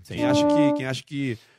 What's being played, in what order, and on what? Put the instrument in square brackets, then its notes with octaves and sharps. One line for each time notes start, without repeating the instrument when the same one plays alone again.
[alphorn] D4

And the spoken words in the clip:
Sim, quem, acha. Que, quem acha que.